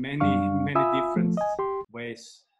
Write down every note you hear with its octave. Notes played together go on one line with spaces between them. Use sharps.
F#2 G3 D4 F5 C#6
F4 E5 G#5 B5 D#6 E6
F3 A3
D#5 G#5
G4 C6